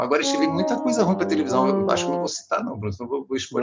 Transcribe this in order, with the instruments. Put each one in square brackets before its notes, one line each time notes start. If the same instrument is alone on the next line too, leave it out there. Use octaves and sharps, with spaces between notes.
[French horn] C#4
D#4
G2
G3
F3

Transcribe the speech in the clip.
Agora, estive muita coisa ruim para televisão. Eu acho que não vou citar, não, Bruno, senão vou, vou expor.